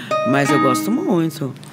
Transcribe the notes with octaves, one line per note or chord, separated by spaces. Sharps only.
D#5
G#3 D#4